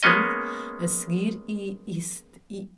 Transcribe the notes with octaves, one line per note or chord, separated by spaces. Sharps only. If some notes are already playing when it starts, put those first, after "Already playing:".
G#3 A#3 B3 C#4 D#5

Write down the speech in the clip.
sente a seguir e, e,